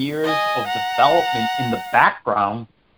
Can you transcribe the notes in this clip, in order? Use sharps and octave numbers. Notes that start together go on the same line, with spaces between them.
D#5 G#5
F#5 A#5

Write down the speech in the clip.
years of development in the background,